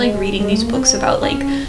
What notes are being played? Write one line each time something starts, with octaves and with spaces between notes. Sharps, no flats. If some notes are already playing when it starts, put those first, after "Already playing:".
Already playing: G#3
G#3
A3
A#3
C4
C#4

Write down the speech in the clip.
like reading these books about like